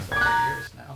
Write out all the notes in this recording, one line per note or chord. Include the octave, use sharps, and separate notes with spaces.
A#5 D6 F#6 G#6